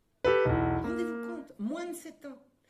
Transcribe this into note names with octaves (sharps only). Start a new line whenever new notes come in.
G4 A4 B4
B1 E2
A#3